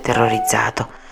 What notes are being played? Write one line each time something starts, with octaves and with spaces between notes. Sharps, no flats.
F#5